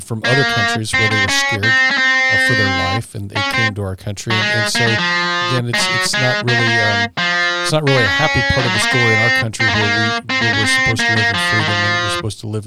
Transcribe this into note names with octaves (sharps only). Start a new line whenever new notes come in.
A#3
C4
C4
C#4
C4
C#4
C4
C#4
C4
F#3
G#3
A#3
G#3
F3
G#3
F#3
G#3
A#3
C4
A#3
F3
C#4
C4
C#4
F3
F#3
G#3
A#3
C4
C4
A#3
G#3
A#3
C4
A#3
C#4
C4
A#3
A#3
F3
D#3
F3